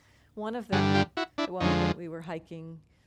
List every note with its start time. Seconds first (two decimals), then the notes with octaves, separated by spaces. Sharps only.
0.72 G2 D3 G3 F#4 G#4
0.95 F4 G4
1.17 E4 F#4
1.38 D4 E4
1.60 F2 D3 F3 G#3 C#4 D#4